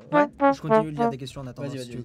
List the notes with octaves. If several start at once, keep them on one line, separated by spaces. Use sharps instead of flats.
D4
C#4
A3
A#3